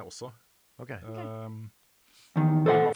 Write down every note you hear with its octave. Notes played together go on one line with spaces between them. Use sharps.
E2 D#3
A4 C5 D5 F#5